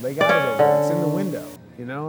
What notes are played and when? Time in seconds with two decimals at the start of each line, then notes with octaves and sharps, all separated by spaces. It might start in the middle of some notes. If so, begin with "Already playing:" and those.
0.21 D5
0.29 C#4 C#5
0.59 D3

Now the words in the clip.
They got it over there. It's in the window, you know.